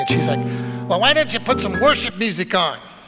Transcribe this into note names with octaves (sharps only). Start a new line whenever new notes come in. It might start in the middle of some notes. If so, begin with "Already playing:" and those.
Already playing: G5
B2 G3 A#3
E2 C#3 G3 A#3 E6
G#6